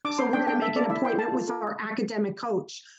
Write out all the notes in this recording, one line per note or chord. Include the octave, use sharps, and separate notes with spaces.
D4 D6
C5 C6
D4 G5
D4 G5
A4 E5
A4 D5
E4 E5
C5 G5
A4 A5
F4
A4